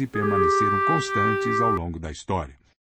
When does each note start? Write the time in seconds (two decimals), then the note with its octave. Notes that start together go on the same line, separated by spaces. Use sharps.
0.14 G#4
0.22 G4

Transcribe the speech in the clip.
e permaneceram constantes ao longo da história.